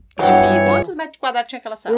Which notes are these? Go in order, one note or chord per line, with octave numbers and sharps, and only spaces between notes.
G2 E3 F3 B3 E4 F#4 C#5 G5